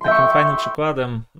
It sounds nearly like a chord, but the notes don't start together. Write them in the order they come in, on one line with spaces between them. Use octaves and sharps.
C6 G5 E5 C#6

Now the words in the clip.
takim fajnym przykładem,